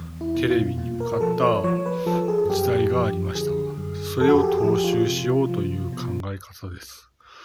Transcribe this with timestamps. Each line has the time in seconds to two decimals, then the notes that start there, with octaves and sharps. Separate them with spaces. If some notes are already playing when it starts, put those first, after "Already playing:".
Already playing: E2
0.21 E4
0.35 B2
0.50 F4
0.78 A#2 F4
1.00 A#4
1.21 F3 A4
1.43 C#5
1.64 F3 C#5
1.86 B4
2.06 F3 A4
2.28 G#4
2.49 F#2 G4
2.92 F3
3.35 D3 G#4
3.77 F#2
4.20 F2 A4
4.28 F#4
4.36 G4
4.42 G#4
4.58 G#4
4.64 F3 G4
4.84 F4
5.06 C3
5.49 F3
5.92 B2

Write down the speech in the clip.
テレビに向かった時代がありました、それを踏襲しようという考え方です。